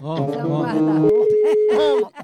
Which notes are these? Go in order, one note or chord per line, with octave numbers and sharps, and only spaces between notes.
C#3
D3
E3
E3
D#3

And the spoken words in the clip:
Você é um guarda-roupa.